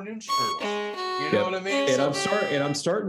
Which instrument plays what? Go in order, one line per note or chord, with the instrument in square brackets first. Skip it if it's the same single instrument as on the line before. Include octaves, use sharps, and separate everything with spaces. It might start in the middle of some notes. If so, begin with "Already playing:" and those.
[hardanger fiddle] C#6
G#3
F#4
C#4
G4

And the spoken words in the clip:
Ninja Turtles. You know Yeah. what I mean? and So- I'm start and I'm starting